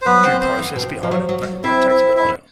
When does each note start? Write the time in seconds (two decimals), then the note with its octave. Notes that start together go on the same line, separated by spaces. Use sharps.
0.02 C5
0.05 F#3 B3 B4
0.24 C4 C5
0.41 C4 C5
0.59 E3
0.76 B2
1.03 F3
1.11 F#3
1.29 F#3
1.64 C4 E4 E5
1.90 E4 E5
2.17 E4 E5